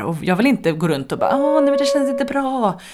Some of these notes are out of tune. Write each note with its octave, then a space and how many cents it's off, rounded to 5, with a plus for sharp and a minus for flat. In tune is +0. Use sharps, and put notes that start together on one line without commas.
C#5 +10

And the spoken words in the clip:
Och jag vill inte gå runt och bara, åh nej men det känns inte bra.